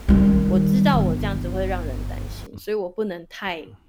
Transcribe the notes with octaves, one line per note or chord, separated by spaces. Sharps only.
D#3 G3
G1